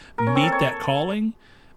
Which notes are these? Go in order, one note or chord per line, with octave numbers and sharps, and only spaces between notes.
A#4
C#4
C4
A4
C#5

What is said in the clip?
meet that calling,